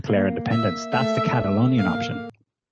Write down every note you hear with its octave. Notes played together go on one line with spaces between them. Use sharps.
A#3
E5
A3 E5
A#3 F5